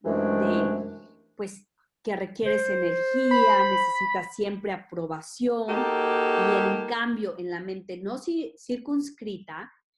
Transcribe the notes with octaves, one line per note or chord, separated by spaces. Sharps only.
F#2 C3 E3 G#3 A3 D4
C5
B5
A#3 D#4 F#4 G4 A4